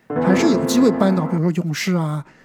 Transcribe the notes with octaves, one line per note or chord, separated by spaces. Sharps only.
D3
E2 E3
F2 F3
C3 C4
A3
A#2 A#3